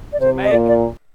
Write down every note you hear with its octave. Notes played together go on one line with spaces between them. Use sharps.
D5
C3 C5
D#5
A#2 D5
D5